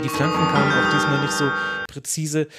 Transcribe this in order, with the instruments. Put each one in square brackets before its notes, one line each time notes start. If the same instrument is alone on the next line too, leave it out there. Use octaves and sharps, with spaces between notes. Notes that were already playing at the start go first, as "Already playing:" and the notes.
Already playing: [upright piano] D#3
[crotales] C#6
[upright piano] G1
[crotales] D#6
[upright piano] F2 [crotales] D#6
[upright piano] G3 [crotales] F6
[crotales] G6
[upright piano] D#3
[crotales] D#6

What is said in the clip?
Die Flanken kamen auch diesmal nicht so präzise.